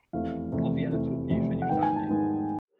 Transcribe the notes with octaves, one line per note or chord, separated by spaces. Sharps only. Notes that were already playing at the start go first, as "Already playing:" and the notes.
F1 E2 C3 E3 A3 F5
F1 E2 C3 E3 A3
F1 E2 C3 E3 A3
F1 E2 C3 E3 A3
F#5
G#2 D#3 G#3 B3 G5
G#5
A5
G#2 D#3 G#3 B3